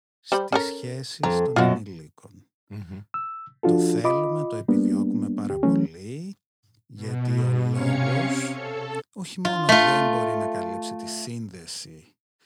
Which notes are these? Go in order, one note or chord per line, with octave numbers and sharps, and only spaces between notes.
G3 C5 B5
C#4 A4 A#4
F2 A#5
F#2 B2 F4 F#4
E6
F3 D4 F4 F#4 A4
F4 D#5 B5 D6
G3 A#3 B3 D4
D2 G4
E3 F#3 A3 C#4
B2
C3 C#4 C#5 F5 C#7
A4
F4
A3 F4